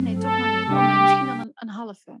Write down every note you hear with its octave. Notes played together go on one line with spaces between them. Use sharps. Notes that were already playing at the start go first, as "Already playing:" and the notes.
Already playing: G2 F#3 A3 C4
A4
C3 G3 D4 G4